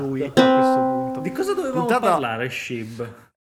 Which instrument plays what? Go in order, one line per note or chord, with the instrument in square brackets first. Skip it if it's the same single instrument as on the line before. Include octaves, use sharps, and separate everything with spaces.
[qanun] C4 B4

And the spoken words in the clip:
di lui a questo punto. Di cosa dovevamo Puntata- parlare, Shib?